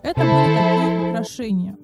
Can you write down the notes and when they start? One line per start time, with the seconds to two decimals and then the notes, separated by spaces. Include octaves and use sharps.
0.17 C3 E4 A4 C5
0.32 C#3
0.46 D#3
0.60 F3